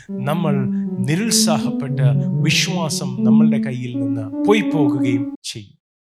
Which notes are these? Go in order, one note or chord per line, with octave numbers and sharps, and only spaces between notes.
G3
G3
F#3
A3
B3
C#3
F#3
D3
E3
F#3
F#3
A3
C#4
D4
C#4
D4
C#4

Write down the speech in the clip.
നമ്മൾ നിരുത്സാഹപ്പെട്ട് വിശ്വാസം നമ്മളുടെ കയ്യിൽ നിന്ന് പോയി പോകുകയും ചെയ്യും.